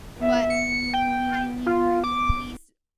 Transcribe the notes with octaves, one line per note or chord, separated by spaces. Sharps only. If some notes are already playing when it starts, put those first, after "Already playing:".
B3 E5
B3 C#7
G5
F4
D6